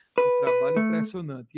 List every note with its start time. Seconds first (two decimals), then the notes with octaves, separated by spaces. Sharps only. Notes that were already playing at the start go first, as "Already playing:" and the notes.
0.18 B4
0.47 B4
0.76 A3